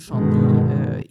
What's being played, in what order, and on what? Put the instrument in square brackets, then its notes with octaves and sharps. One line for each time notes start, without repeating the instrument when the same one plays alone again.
[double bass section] G2 B2 D3 D#3 G#3